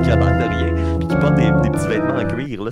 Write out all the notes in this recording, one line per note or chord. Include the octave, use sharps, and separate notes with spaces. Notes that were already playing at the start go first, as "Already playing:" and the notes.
Already playing: E2 C3 E3 F4
E2 C#3 E3
D2 D3 F3 C#4
G2 E3 D4
D#4
D4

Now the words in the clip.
qui a l'air de rien, puis qui porte des, des petits vêtements en cuir, là,